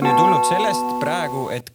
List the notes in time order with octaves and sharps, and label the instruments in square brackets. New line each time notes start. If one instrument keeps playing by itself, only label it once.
[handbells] B3 F#4 A5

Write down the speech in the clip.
on ju tulnud sellest praegu, et